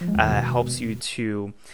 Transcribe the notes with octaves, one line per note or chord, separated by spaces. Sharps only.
F3
G#3
E2
D#3
B2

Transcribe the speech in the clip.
uh, helps you to